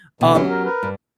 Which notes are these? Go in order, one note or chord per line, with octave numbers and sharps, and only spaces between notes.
B2 D3 E3
F#3 C#4 G4
A#4
A#4 B4
G2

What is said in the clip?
Um,